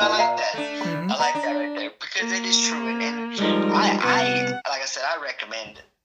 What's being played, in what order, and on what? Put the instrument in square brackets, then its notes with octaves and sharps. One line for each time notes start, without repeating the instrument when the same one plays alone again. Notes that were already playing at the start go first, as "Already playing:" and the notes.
[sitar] A#2 [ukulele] E4 A5
[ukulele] E5 F5 A#5
[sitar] A3 D4
[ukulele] B5
[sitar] B3 [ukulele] D#5 A#5
[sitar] D4
[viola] A#3
[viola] F3 A#4 [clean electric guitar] G3 G#3 D#4
[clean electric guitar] C2 C3 B3 [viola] F#5